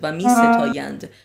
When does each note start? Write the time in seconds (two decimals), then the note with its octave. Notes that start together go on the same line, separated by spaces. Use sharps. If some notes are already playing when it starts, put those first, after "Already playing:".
0.25 B3
0.35 A#3